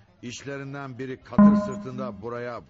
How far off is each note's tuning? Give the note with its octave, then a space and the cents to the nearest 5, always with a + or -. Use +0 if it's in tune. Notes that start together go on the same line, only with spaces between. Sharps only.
G#3 -20